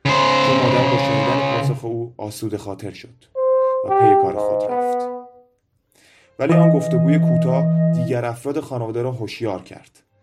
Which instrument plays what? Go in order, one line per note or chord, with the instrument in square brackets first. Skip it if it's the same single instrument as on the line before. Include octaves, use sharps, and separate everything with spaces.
[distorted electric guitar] C#3 C5
[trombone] C5
G4
G#2
B3
[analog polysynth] E3 D#5